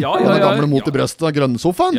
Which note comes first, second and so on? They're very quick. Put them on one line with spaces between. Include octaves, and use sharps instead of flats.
F#4 F4 A#3 G3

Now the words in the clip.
Ja, ja, den ja, gamle mot ja. i brøstet av grønne sofaen?